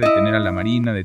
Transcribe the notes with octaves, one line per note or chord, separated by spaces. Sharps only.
E4 D#5